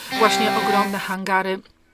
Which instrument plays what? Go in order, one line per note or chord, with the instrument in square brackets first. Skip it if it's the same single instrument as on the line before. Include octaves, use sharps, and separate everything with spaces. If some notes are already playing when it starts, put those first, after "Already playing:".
[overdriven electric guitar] G3 C4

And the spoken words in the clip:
właśnie ogromne hangary